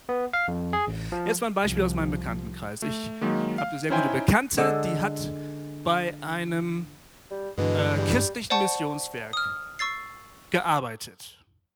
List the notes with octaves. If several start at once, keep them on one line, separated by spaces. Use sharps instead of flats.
B3
F5
F2
G#4
A1
F3
C2 F3
A3
D#3 F#3 G#3 A#3
F5
C#4 D#4 E4 C5 G5 G#5
D3 G#3 A4
G3
G2 B2 D3 E3 G#3
G3
C5 D5 F#5 A5 C#6
D#6 F6
C#6 E6 A6 C7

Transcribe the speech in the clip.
Jetzt mal ein Beispiel aus meinem Bekanntenkreis. Ich habe eine sehr gute Bekannte, die hat bei einem äh, christlichen Missionswerk gearbeitet.